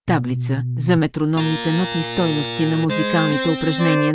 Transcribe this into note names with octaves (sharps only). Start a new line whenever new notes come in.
B2
F4 A#4
G#3 C5
C4
C5 D5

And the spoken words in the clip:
таблица за метрономните нотни стойности на музикалните упражнения